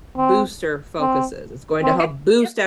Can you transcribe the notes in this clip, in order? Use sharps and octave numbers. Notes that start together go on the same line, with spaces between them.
C4
C4
C4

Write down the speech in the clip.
booster focuses. It's going to okay. help boost yep.